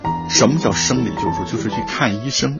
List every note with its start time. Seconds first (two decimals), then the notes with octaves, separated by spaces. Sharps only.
0.04 E2 A#5
0.35 E3 G3
0.65 E2
0.96 E3 G3
1.17 A#5
1.26 E2 A5
1.57 E3 G3
1.72 A5